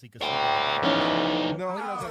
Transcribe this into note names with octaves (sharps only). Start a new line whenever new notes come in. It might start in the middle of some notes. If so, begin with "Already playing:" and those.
D2 C#5 G5
E3 F3 B3 C#4 D#4